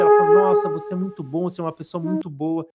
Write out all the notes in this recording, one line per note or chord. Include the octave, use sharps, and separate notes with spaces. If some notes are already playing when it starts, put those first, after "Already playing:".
Already playing: G#4
D#4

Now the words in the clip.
Ela falou: "Nossa, você é muito bom, você é uma pessoa muito boa".